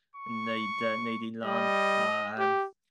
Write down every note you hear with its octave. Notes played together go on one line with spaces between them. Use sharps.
C#6
G3 D#5
G4